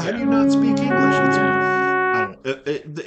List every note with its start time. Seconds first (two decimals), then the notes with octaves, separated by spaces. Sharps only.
0.21 D3 G#3 C#4
0.90 F#4